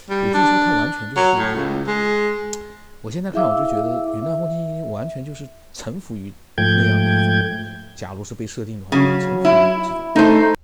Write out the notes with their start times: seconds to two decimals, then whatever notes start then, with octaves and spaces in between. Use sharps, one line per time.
0.10 G3
0.34 D4
1.16 F#3
1.38 A2
1.55 C#2
1.87 G#3
3.33 E4 G#4 E5 F5 D6 E6
4.22 E5
6.58 G#2 F3 A3 G5 G6 G#6
8.92 C#3 F#3
9.45 E4
10.16 A3 D#4 C5